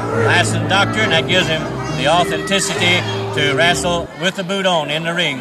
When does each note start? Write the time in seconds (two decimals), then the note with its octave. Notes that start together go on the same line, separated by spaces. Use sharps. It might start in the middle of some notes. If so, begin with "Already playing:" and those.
Already playing: A#1
0.12 A2
0.42 A#1
0.71 A#1
1.00 C3
1.30 C2
1.59 C2
1.88 D#3
2.18 G3
2.47 G3
2.76 A2
3.05 G3
3.35 C3
3.64 D2